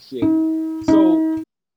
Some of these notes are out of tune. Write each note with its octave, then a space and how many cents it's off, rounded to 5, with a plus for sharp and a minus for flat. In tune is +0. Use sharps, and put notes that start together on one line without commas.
D#4 +45
D#4 +40